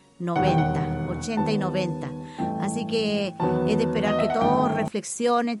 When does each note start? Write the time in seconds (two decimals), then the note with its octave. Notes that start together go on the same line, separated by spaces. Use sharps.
0.36 E1 D#2 D#3 G3 F#5
0.47 G5
0.58 F#5
1.37 D#2 D#3 G3 B3 A5
2.38 A1 G2 E3 A3 G5
3.40 E2 D#3 F#3 B3 A5
4.08 D#5
4.19 E5
4.30 F#5
4.41 G1 G2 D#3 A3 G5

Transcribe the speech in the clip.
90, 80 y 90. Así que es de esperar que todos reflexionen,